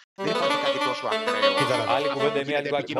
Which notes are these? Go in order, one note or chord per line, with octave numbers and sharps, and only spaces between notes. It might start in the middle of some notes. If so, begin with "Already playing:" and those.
G3
A3
B3
C#4
D4
C#4
D4
A3
B3
C#4
D4
D4
C#4
C#4
A3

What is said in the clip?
δεν υπάρχει κάτι τόσο ακραίο. Κοίτα, όσο να Άλλη αυτό κουβέντα που η μία γίνεται λίγο.